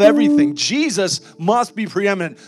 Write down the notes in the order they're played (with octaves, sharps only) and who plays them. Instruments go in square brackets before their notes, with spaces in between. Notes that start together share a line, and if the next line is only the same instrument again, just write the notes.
[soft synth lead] D4